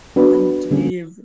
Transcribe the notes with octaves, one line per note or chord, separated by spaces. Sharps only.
B3 D4 F#4 B4
D3 G3 A#3 C#4 G4